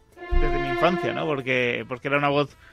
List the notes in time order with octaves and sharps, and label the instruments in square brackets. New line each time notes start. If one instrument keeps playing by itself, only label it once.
[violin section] F4